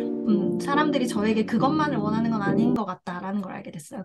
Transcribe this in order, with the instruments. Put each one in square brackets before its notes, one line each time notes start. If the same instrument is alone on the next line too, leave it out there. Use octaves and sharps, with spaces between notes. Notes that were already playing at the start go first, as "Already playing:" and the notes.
Already playing: [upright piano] A#3 D4 F#4
F3
A#3 D4 F#4
F#2
D#3 G3 A#3 C#4
F#2
D#3 G3 A#3 C#4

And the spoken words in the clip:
음, 사람들이 저에게 그것만을 원하는 건 아닌 것 같다라는 걸 알게 됐어요.